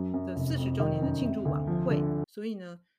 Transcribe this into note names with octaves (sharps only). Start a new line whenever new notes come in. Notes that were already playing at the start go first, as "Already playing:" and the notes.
Already playing: F#2 F#3
F#2
F1
F2
D#3
F#2
C3
D2
F3
D3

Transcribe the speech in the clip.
的四十周年的庆祝晚会，所以呢，